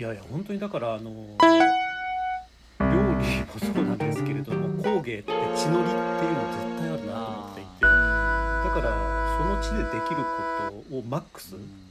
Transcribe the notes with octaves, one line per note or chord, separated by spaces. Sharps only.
E4 B5
F#5
C2
G3 G#3 A#3
F#3 G3 B3 D4
A2 D3 D#4 A#4 G5
C#3 D4 G4
D#3 F#3 G4
B4 G5 A#5
F3 A#3 G#4 A4 C#5
G#1 E4 B4 F#6